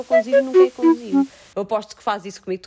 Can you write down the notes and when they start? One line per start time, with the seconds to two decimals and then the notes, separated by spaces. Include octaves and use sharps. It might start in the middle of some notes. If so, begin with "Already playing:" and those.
0.12 E5
0.32 C#5
0.54 F#4
0.82 E4
1.12 C#4